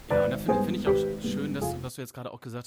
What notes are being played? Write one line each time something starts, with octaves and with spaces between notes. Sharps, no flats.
G#1 B4 D5
G#2 G3 B3 G#4 C5
G#1 G4 B4
G#2 G3 B3
F1 F4 G#4